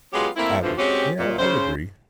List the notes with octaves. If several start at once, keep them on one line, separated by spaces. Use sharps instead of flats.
F#3 G#3 B3 C#4 F4 G4
A3 A#3 C4 E4
B2 D3 E3 F3
G#3 C4 C#4 F#4 G4
A#2
C#3 C5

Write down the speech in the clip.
I would, yeah, I, I would agree